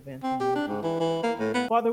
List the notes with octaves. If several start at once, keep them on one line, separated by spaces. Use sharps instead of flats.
C4
G4
D4
G#2
E3
E3
A#3
A2
B3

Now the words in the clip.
Vince and Angie. Father,